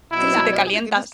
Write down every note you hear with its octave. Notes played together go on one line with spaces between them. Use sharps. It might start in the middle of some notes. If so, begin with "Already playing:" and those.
B2 F#3 E4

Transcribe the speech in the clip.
claro, te calientas.